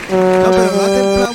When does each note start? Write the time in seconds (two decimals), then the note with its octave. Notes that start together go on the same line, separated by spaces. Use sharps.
0.11 F#3
0.73 G3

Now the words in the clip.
No, pero lo ha templado